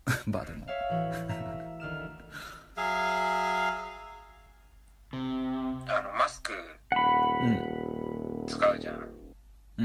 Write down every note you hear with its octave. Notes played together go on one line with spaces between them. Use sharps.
C#5 E5 F5
A2 E3 F#4
A3 E5 A#5
D2 D#3 F6 E7
F#3 G#4 E5 F5
C3
D#1 F#5 B5